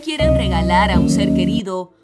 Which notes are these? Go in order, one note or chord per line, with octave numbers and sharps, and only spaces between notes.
C#2 C3 F#3 D#5
D#2 D#3 F#3 A#3 C#4